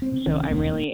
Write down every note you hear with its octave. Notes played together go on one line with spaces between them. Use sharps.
C4
C2 D#3 C#4
E1 D#2 A#3